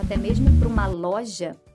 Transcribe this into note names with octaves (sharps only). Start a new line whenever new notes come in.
F#3
A#3
E1
D#2
D3
B1